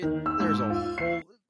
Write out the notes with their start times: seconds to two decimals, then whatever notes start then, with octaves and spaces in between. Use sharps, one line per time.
0.02 D#3
0.26 E6
0.40 G#2
0.70 F4
0.98 C7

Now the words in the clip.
There's a whole,